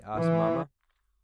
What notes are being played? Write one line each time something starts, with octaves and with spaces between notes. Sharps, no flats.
E3